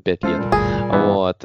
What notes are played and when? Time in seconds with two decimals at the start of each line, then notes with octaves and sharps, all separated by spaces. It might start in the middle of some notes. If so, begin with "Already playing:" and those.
0.23 G#3 C#4 E4 F4 A4 C5 F5
0.38 A#2 G3
0.52 G1 D2 A2 G#4
0.93 G2 E3 B3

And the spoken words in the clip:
5 лет. Вот.